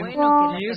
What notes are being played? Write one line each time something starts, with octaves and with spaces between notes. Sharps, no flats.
D4